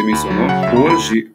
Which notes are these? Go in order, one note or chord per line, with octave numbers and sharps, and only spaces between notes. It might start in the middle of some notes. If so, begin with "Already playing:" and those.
Already playing: B5
D2
F#3
C#3 F#5
D2 E5
A#5
D2 B5